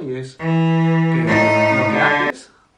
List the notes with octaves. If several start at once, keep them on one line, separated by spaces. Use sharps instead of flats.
E3
A2 D#4
D3